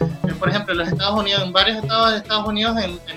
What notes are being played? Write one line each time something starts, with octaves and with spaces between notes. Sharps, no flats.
C#3 E3
D#3 F#3
C#3 E3
F#3
C#3 E3
C#3
C#3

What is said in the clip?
eh, por ejemplo, en los Estados Unidos, en varios estados de Estados Unidos en,